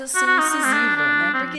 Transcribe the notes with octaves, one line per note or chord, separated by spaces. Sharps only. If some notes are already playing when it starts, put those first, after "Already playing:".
F#4
F#4
D#4
D#4
C4
D4
D4
C4